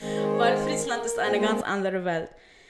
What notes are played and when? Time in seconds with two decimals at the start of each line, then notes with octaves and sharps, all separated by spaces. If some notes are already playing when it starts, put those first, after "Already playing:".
Already playing: D#3 G#3 C4
0.17 C#5
0.24 C5
0.31 C#5
0.43 C5
0.51 A#4
0.58 C5
0.70 A#4
0.89 G#4
0.96 A#4
1.22 A#2 G#3 C4 C5
1.36 C5